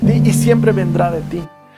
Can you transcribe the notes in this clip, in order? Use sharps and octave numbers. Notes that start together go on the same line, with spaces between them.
D3 G3 A#3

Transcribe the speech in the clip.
ti y siempre vendrá de ti.